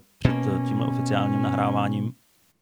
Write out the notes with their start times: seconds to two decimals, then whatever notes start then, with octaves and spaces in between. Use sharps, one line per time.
0.25 B2 A#3 C#4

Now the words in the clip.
před eh, tímhle oficiálním nahráváním,